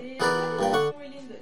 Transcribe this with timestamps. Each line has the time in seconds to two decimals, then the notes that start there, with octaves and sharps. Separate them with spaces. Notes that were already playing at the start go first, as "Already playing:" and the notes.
0.20 E3 B3 G#4 A#4 B4 D5
0.59 G2 A#2 G5
0.73 D3 F#5 C#6